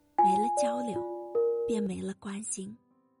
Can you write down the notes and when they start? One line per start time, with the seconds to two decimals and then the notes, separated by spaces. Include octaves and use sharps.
0.19 F4 G#5
0.57 D5
0.96 F4
1.35 A#4